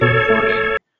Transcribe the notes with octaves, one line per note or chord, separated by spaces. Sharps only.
B2 A4 C#5
A3